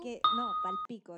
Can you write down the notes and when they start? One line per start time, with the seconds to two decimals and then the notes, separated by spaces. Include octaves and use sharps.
0.24 D#6